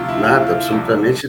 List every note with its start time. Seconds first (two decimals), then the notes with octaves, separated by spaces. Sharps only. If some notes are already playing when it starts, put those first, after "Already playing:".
Already playing: D2 C3 F3 F4
0.09 E4
0.24 F4
0.47 F4
0.69 C2 C3 F3